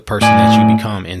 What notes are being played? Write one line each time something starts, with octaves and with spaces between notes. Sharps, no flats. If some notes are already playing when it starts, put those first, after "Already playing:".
A2 D5 G#5